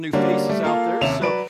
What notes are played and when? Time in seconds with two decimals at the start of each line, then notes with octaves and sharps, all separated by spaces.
0.13 D3 G3 A#3 C#4 D4 F#4
0.49 G3 A3
0.64 A#3 F4 A4 F5
1.01 D#2 C3 C#4 E5 E7 F7
1.21 F#3 B4 D5 D7